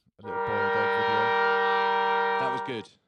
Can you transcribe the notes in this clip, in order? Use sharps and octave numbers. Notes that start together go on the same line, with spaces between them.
G3 A#4